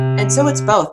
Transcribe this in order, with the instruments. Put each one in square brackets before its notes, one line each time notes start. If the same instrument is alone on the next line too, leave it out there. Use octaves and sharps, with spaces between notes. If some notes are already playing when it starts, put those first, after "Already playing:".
Already playing: [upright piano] C3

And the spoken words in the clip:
and so it's both.